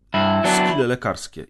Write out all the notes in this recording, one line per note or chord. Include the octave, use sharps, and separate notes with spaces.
G2 E4
F#3 B3 D4